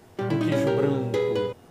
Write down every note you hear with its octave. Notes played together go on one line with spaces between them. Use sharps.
A#2 G3 G4
E4
D#4
C#4 E4
G4 A#4
G#4 B4
B4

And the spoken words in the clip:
um queijo branco,